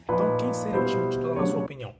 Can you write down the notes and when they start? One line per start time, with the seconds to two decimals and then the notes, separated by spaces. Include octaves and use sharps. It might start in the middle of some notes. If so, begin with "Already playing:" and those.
0.09 A#2 F3 A#3 D#4 B4
0.73 B2 G3 B3 E4 C5
1.36 C#3 F#3 A3 D4 C#5